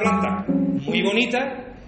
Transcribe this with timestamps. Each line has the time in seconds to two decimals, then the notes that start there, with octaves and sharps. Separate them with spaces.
0.04 F2 F#3 G3 G#5 C#6 E6
0.48 F3 G3 C4 C#4
0.88 A3 A#3 G#4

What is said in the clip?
planta muy bonita